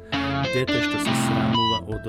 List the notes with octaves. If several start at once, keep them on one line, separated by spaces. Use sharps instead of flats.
C#3
C5
D4
A2 C3
B5